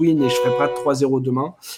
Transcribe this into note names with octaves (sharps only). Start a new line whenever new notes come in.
F#4 B4